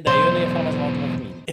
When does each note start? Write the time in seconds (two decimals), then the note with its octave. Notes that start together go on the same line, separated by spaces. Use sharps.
0.07 B1 E2 C5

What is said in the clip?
Daí eu não ia falar mais mal do Mac Mini.